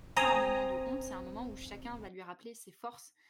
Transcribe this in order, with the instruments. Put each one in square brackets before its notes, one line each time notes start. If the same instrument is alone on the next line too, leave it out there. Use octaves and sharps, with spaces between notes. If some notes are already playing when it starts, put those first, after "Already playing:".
[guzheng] C4 [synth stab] G#5 A#5 D#6